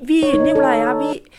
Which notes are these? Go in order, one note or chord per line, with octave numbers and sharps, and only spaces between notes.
C#5
D#4
D#4
A4